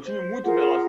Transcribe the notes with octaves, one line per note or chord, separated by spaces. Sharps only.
C5
F4 G#4 A#4 F#5